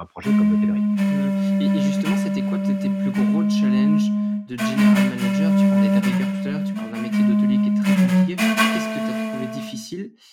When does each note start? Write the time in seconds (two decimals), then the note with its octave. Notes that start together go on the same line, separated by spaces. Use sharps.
0.24 G#3
0.97 G3
2.05 G3
3.14 G#3
4.59 A3
4.77 G#3
4.95 G3
5.19 G3
6.03 G3
6.12 F#3
6.20 G3
6.75 A3
6.94 A3
7.12 G#3
7.84 G3
7.97 F#3
8.08 F#3
8.39 A3
8.57 A3